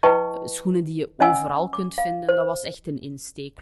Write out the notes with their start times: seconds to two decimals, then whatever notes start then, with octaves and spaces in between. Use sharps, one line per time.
0.03 E4 B4 D#5 G5 A5 C#6
1.20 C#4 D#5 F#5 G#5 E6
1.73 D6
1.98 F5
2.29 C5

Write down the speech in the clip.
schoenen die je overal kunt vinden, dat was echt een insteek.